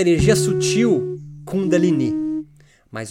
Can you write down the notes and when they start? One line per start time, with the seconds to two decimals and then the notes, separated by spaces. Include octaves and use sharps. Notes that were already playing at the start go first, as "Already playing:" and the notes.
0.19 D3 F#4
1.64 D#4